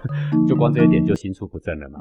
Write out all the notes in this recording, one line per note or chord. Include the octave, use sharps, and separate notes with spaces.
D3
F3 A#3 D#4
D3
F3 A#3 D#4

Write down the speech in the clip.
就光这一点就心术不正了嘛？